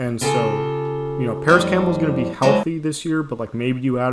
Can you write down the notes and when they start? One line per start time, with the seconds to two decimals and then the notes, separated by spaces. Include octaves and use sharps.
0.21 C#3 F4 G4 A4
1.48 F2 A2 G3 D4
2.42 D3 F#3 G#3 C4 D4 E4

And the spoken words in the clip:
And so, you know, Parris Campbell's going to be healthy this year, but like maybe you add